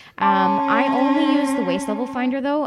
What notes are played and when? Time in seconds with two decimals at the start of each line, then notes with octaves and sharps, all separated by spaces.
0.22 C#4 A5 C6 D6